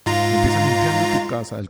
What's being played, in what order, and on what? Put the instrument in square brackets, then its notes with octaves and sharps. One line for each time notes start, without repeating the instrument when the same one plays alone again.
[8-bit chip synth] G#2 F4 A#5